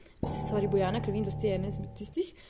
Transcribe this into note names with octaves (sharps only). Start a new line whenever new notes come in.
D1 D#2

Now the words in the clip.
Pa se stvari Bojana, ker vem, da ste ena izmed tistih,